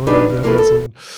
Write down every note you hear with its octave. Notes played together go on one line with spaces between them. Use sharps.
F#3 D4 D#4 G4 G#4 B4
G2
F3 A#3 E4 G#4 A4 B4
A4